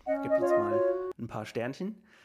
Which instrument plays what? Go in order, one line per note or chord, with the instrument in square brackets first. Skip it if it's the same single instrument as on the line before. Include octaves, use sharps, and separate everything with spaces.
[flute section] C#4 D#5 F#5
D#5
F4 C#5
D#5
F#4 C#5